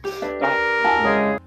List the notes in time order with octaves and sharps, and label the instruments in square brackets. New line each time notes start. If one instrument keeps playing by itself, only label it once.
[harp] G4
[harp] D4 [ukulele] B4 E5
[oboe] A#4
[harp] E4 [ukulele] F#4 G#5 A5
[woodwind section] C#3 G#3 G#4